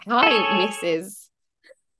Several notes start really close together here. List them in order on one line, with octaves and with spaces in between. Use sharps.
A4 G#4 C#5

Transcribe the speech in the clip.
Hi, Mrs.